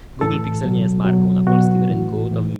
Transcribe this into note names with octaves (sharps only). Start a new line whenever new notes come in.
A2 E3 A4
B2 F#3
B2 F#3
B2 F#3 F#4
A2 E3
A2 E3